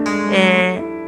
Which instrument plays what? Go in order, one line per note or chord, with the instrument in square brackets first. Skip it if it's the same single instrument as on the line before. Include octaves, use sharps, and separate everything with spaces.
[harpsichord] G#3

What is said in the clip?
é,